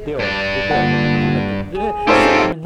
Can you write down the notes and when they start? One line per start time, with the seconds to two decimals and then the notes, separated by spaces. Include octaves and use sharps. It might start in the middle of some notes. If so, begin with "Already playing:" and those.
0.19 G2 D4
0.71 D3 A#3 F4 F#5
1.76 G#4 G#5
2.07 G#2 C4 F4 G4 A4 C5 C#5 E5